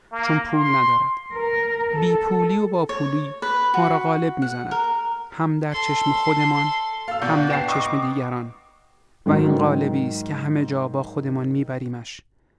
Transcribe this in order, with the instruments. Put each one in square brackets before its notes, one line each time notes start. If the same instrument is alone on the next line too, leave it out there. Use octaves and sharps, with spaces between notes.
[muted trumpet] A#3
C6
[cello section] A#4
A4
[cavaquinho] C#5
B4
F#4
F#5
A#4
[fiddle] A4 C6
[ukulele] A4 [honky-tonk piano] F5 E6
[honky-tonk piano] B2 G6 [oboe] D5 [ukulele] F#5
[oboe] D4
[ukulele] B4 F#5 G5 [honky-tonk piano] C7 E7
[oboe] D#5 [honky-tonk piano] C#6 D6
[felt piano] G#2 D#3 F#3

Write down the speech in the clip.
چون پول ندارد. بی پولی و با پولی ما را غالب می‌زند هم در چشم خودمان هم در چشم دیگران. و این قالبی است که همه جا با خودمان میبریمش